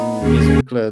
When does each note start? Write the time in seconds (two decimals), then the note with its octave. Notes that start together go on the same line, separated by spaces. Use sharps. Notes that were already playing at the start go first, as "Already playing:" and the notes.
Already playing: B3 D#4
0.19 D#2 D#3 A#3 C#4 G#4